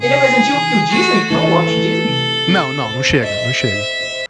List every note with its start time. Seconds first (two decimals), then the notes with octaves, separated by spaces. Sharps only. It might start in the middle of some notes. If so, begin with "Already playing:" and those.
Already playing: C3 G#4
0.14 D#4
0.53 E3
0.90 A3 F#4
1.29 E3 A4
1.68 A3
2.07 C3
2.46 C4
2.84 C5
3.23 D#5 E5
3.62 C5
4.01 C5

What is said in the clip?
Ele é mais antigo que o Disney, então? O Walt Disney? Não, não, não chega, não chega.